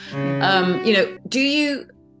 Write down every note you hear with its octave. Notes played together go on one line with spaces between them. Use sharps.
C#3
F#4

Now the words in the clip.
Mm-hmm. Um, you know, do you